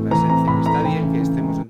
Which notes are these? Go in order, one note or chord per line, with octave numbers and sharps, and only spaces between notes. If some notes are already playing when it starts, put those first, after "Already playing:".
Already playing: A2 E3 A3 C4
E3 A#5
C4 A#5
A2 B5
A3 A#5
E3 G5
C#3
C#3
G#3